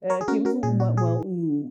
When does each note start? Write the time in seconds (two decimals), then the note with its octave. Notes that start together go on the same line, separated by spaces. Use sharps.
0.10 A#4 C#5
0.21 G#4
0.28 C#4 F#4 A#4
0.45 F#4 A#4
0.63 A#2 G#4
0.80 F#4
0.97 G#4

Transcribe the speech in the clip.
temos uma, uma,